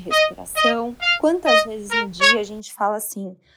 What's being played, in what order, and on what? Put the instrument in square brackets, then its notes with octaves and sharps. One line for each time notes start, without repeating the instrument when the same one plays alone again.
[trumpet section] D#5
D#5
F5
D#5
A#4
C#5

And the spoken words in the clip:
respiração. Quantas vezes no dia a gente fala assim: